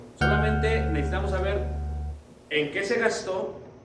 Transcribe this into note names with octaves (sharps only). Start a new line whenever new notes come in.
D2 F#5 F6 G6